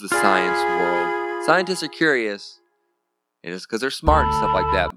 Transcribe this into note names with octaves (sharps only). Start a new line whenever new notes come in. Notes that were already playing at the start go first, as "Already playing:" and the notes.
F4 G#4 D5 B5
D2 A4 A5 B5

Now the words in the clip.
the science world. Scientists are curious. And it's because they're smart and stuff like that.